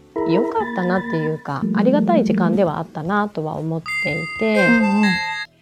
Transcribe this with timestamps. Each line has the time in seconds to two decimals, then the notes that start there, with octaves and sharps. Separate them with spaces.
0.16 E4 G#4 A#4 E5 A#5 B5
0.60 A#3 B5 A6
1.62 F3 G3 A3 A#3
3.86 D#6 C7
4.55 C5 C7
4.82 A5
5.03 G#6 A#6 C7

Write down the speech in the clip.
良かったなっていうかありがたい時間ではあったなとは思っていて、うんうん。